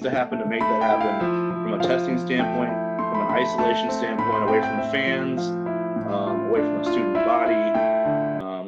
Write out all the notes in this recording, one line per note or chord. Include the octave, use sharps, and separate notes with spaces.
A3
A3
A3 B5
G5
E4
F5
F3 E5
F3
F3 F5
F3
A3 G5
E4
A3 C6
B5
A3 B5
A3 A5
C4
A2 B5
C6
C4 G5
G5
C4 E5
F3
F3 F5
E4
A2
F4
D4
F4
E4 E5
E4
A3 G5
D3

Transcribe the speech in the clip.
to happen to make that happen, from a testing standpoint, from an isolation standpoint, away from fans, um, away from a student body, um,